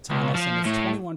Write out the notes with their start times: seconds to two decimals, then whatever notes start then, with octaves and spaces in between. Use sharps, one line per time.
0.10 C#2
0.35 F3
0.65 A2